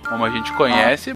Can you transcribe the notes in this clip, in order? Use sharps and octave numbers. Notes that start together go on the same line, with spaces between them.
D4 F6
F6 C7
B3 D#4 F#4 D5 D#5 A#5 B5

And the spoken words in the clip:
como a gente conhece,